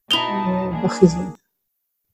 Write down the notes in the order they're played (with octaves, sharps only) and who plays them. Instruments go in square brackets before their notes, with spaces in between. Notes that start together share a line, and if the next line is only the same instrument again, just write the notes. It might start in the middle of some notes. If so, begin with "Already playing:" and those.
[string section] B2 D#4 A5 [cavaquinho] E4 D#5 [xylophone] F7 G7
[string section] A#3 D4 G#4